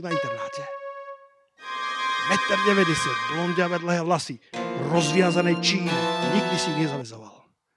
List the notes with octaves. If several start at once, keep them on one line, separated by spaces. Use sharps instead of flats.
C#5
C6 D6 D#6 G6 G#6 A#6
E3 F3 A#3
F3 D4 F6
E3 E5 A5
F#3 B3